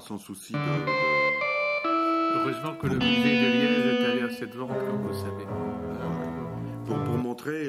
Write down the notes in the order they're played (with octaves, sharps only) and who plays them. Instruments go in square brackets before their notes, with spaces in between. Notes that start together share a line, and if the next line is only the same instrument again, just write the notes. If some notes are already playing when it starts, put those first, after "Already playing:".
[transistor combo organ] D3
C5
D5
E4
[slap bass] F#1 B1
[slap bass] A#3 [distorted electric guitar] B3
[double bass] C3 G#3
G2
E2 G#2
E2 E3
A#1
G2 D3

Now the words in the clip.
sans souci de. de... Heureusement que le musée de Liège est allé à cette vente, comme vous savez. Ah oui pour, montrer,